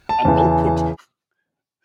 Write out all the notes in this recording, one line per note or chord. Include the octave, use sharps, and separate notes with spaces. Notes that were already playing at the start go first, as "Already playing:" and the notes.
A5
E2 C#3 E3